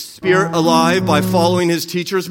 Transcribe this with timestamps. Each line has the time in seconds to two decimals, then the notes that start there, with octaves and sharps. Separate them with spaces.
0.24 E3
0.63 F3 B3
0.94 A2 F#3